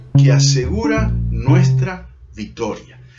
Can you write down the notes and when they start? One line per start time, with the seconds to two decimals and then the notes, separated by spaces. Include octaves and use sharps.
0.15 C#3
0.63 D#1
0.84 D4
0.97 A#1
1.48 C3